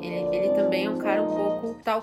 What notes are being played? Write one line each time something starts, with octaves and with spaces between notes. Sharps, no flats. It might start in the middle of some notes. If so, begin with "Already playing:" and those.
Already playing: D3 F3 A#3
D5
G#2 F3 G#3 C4
A#2 F3 G#3 D#4 D#5
D#5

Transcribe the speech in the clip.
ele, ele também é um cara um pouco, tal